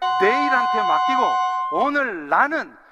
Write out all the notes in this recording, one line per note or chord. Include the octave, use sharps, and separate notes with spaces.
F#5 C6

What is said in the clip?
내일한테 맡기고 오늘 나는